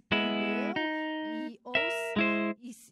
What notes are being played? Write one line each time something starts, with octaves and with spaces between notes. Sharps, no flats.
G#3 B3 E4
D#4
A#4 E5
G#3 E4 C5